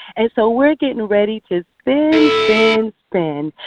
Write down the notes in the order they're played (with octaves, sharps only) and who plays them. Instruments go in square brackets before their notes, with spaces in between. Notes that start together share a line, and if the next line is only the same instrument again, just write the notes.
[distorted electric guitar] D2 E4 [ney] A4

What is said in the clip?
And so we're getting ready to spend, spend, spend.